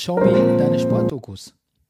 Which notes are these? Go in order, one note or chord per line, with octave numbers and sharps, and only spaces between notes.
A#4
A#2 F3 G#3 C4 C5
A#2 F3 G#3